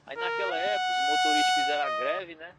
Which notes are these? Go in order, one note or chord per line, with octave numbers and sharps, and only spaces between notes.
A#4
F#5
D#5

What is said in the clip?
Aí naquela época os motoristas fizeram a greve, né?